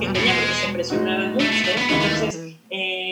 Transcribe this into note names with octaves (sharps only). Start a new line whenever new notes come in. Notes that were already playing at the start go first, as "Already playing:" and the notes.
Already playing: E1 E2 B2
A2
G#3
A2 G#3 D#4 F#4
A3
A3
A3
B3
D#2 C#3 E3 G#3 B3 D#4
B3
A3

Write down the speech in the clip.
que tenía porque se presionaba mucho, entonces...